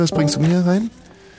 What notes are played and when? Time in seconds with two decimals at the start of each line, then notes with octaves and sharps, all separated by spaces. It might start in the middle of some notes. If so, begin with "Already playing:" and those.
0.12 G3
0.15 D#3
0.19 D4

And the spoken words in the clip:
Was bringst du mir hier rein?